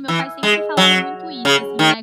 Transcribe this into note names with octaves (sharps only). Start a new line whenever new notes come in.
E3
G#3
F#3
C#3
D#3